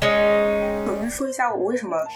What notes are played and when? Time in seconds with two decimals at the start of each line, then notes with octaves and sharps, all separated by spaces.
0.02 G#3 C#4 D#4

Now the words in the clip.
首先说一下我为什么